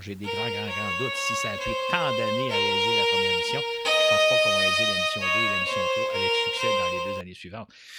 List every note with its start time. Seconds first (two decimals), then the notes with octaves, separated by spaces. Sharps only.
0.24 A#4
0.69 C#5
1.14 C#5
1.59 C5
2.49 A#4
3.85 D#5
5.21 C#5
5.67 C5
6.12 A#4
6.57 C5